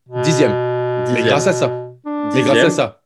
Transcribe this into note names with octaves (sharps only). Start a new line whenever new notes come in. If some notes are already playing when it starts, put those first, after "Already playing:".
B2
D4